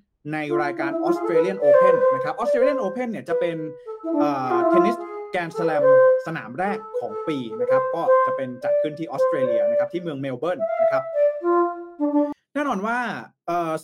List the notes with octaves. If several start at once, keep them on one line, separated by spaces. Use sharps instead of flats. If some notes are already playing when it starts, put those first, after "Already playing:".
F4
E4
E4
F4
G#4
A4
B4
D5
C5
B4
C5
D5
C5
B4
A4
E4
D4
G#4
F4
E4
F4
G#4
G#4
A4
B4
D5
C5
A4
B4
A4
A4
B4
C5
C5
D5
C5
C5
D5
E5
F5
E5
D5
F4
D4
D4